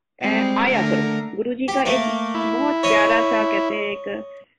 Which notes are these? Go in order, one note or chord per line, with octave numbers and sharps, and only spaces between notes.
G3 G#3 C4
D3 A3 A#4
G4
A3 A#3 A#4
E4
C#5 D#5 D#6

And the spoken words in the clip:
आया करो. गुरु जी का एक बहुत प्यारा सा, कहते हैं, एक